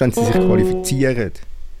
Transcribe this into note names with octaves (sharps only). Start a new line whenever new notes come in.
A#3
B3
F#3